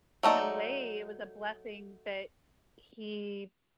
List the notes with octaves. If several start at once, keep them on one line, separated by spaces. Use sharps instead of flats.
F#3 A3 D#4 D5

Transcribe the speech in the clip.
in a way it was a blessing that he